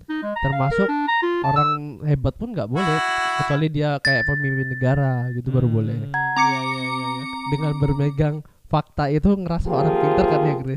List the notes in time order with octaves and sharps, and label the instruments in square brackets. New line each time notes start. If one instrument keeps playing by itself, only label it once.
[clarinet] D#4
G#3
A#5
F5
A#4
D4
A#5
F4
A5
E6
[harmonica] E4 F#4
[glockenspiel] A6
[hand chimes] F#5 A#5 G#6
[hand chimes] C4 [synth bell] A#5 D6 C#7
[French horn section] C3 F3 A#3 F4 G4 G#4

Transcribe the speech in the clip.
Termasuk orang hebat pun nggak boleh, kecuali dia kayak pemimpin negara gitu baru boleh. Iya iya iya iya. Dengan bermegang fakta itu ngerasa orang pintar kan ya, Chris?